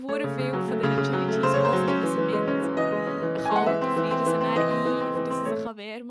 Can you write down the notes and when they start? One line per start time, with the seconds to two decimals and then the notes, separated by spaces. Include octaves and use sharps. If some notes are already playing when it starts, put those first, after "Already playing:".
0.08 A3 C#5
0.24 C#3
0.39 C#3
0.53 F#3
0.68 A3
0.83 C#3
0.98 C#3
1.13 F#3
1.28 A3
1.43 C#3 C5
1.54 C#3 C#5
1.65 C5
1.73 F#3
1.88 C#4
2.03 E3
2.18 E3
2.33 G#3
2.47 C#4
2.62 E3
2.77 E3 D#5
2.92 G#3
3.07 C#4
3.22 E3
3.37 E3
3.45 G#5
3.51 G#3 F#5
3.66 E3 E5
3.81 C4
3.96 E3
4.11 C4
4.26 E3
4.41 C4
4.56 E3 D#5
4.70 C4
4.85 E3
5.01 C4
5.15 E3
5.30 C4
5.45 A3 C#5